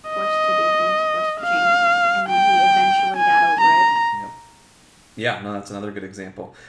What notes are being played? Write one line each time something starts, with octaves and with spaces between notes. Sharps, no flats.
D#5
F5
G5
G#5
A#5